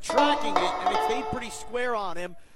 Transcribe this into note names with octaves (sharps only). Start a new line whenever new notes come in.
E4
D4
F#4
F#4
A4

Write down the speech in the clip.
tracking it, and it stayed pretty square on him.